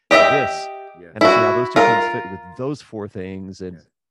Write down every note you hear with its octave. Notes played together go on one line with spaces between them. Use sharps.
G4 D#5 E5 G5
E4 F#4
F4 A#4